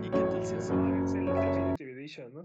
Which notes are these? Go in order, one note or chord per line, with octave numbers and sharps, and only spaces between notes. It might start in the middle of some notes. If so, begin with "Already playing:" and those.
Already playing: A1 A2 F#3
A1 A2 F#3 C#5
F#1 F#2 F#3
F#1 F#2 F#3 C#5
E5
C#5